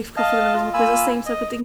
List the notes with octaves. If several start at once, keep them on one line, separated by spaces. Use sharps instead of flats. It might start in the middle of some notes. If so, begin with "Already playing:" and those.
D#5 F5 A5
F4
A#3 F4 G#5 B5 E6
D#5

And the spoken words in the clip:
que ficar fazendo a mesma coisa sempre. Só que eu tenho